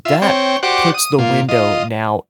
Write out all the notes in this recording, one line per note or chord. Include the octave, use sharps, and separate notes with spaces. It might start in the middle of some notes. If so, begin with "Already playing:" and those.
F4 E5
C4 C#5 G5
F#4 G4 C5 D5 F#5
D#6
A#2 F4
F4 D#5